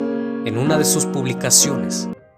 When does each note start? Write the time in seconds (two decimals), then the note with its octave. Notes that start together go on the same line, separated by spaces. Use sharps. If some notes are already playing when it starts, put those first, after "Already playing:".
Already playing: C#3 A#3 C#4
0.66 F#3 D#4 F#4 A#4
1.60 F#3 A#3 D#4 A#4 C#5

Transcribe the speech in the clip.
En una de sus publicaciones,